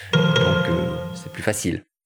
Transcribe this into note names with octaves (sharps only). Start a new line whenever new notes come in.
F3 A#4
A#4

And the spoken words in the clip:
Donc euh, c'est plus facile.